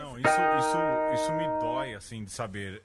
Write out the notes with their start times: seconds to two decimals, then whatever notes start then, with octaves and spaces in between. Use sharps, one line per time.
0.25 D#4 A#4 D#5 G5 D#6